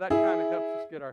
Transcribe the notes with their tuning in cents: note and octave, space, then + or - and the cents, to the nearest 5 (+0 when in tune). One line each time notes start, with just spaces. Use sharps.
E4 -10 G#4 +0 E5 +0